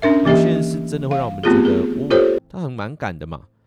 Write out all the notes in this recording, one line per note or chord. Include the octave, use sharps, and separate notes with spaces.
C#4 D4 A#4 E5
E3 A#3 G4 D#5 E5
F5
A3 B3 C4 F4 G4 G#4
G#4
F4 G4 A4 C5 C#5